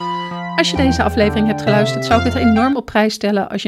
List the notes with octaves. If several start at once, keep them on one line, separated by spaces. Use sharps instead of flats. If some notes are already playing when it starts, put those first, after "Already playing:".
Already playing: F3 B5
F3
E2 G5
D3
C3 E5
F2 F5
G5